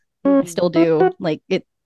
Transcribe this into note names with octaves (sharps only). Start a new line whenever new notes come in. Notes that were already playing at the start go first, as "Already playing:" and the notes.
C#4
E4
F#4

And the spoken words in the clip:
I Mhm. still do. Like it